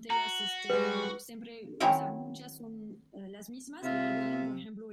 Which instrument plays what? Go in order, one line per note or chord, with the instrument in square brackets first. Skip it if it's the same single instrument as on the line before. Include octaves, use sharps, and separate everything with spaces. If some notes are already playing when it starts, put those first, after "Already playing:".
[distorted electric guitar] F#4 [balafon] A#5
[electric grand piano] G3 G#3 [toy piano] B4
[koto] D#3 F#3 C4 C#4 E4 A#4
[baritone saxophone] C3 [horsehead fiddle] F4 E5